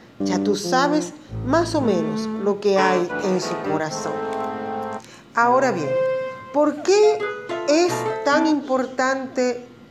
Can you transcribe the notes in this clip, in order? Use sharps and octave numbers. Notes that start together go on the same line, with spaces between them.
G2
F3
A1
A3
D3 A3 C#5 D5
D2 E3 B4
D#3 F3 A#3 B3
E3 F3 G#3 A3 B3 D#4
G2 C#3 G3
G#2 A3 C4
C3
C5
F5
G#4 B4
F4 A4 E5
B2 F3 A3 G#5 A#5
A4 C5 E5
C4 D4